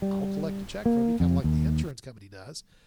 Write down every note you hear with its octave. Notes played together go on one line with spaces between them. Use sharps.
G3
A#3
F2
D#2